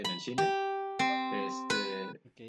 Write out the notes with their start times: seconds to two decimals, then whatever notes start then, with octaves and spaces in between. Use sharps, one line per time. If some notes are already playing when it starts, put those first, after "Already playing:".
0.04 B5
0.38 G4
0.99 C4
1.70 B4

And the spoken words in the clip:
en el cine. Este.